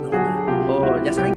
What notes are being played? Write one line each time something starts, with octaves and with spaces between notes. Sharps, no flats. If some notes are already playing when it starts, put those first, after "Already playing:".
Already playing: D3 G4 A4
F#3 F#4 G#4
C3 F4 G4
F3 G#3 E4 F#4
C3 G4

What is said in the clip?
broma o ya saben